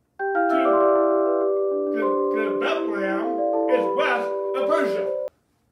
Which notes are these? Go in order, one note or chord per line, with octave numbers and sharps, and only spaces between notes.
G4 G5 G6
E4 F5 F6
E4 E5 E6
G4 D5 D6
C6
G4 D5 D6
E4
G4
B4
G4
G4
D4
D4
G4 C5 C6
G4
D4
G4
E4
E4
E4
E4
A4 F5
D5 F5
E4 A4 A5
E4 B4 B5
G4 B4 B5
G4
D5
G4
G4
D5
G4
D5
C5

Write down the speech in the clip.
to, because Bethlehem is west of Persia.